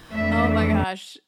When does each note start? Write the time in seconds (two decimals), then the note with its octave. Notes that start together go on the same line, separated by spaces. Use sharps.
0.11 F2 E3 A3 D4 E5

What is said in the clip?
Oh my gosh.